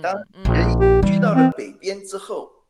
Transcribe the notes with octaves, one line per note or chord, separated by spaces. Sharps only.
A#1
G4
E3 G3
C4